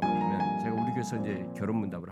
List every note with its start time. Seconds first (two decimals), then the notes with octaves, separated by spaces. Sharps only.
0.02 G2 F3 A#3 G#5
0.21 A#5
0.40 G#5
0.78 G#5
1.16 A#2 F3 C4